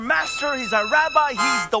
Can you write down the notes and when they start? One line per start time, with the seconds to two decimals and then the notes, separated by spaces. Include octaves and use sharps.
0.24 E6
1.38 F3 G#4 C6